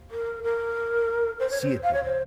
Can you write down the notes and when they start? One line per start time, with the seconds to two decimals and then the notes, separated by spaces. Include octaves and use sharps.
0.11 A#4
0.43 A#4
1.40 C5
1.51 C#5
1.61 C5
1.83 F5
1.94 C#5
2.05 C5